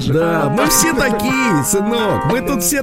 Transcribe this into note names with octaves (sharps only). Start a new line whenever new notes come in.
G#3
C4 G4 A#4
G#3
C4 G4 A#4
G#3
C4 G4 A#4
F3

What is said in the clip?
же. Да, Вот мы так. все такие, сынок. Мы тут все